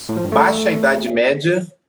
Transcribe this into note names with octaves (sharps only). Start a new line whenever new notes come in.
A2
F3
G2
A3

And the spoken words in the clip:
Baixa Idade Média